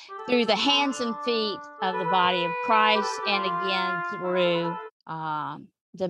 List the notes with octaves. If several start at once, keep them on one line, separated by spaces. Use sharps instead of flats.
G4
A4
A4
A4
B4
C4
D4
D4
A4
B4
B4
G4
A4
G4
F4
E4
F4
A4
B4
A4